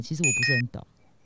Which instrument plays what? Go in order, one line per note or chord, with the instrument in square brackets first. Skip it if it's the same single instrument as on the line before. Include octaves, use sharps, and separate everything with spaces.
[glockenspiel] D#7
A#6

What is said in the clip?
其实我不是很懂。